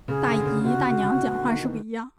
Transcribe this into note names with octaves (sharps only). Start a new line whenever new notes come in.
C#3 G#4
D3
D3
C#3
C3 F#4
B2
D3
D#3
E3